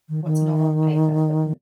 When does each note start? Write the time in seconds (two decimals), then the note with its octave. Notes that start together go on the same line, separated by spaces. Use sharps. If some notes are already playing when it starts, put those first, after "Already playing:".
0.09 D#3
0.24 D#3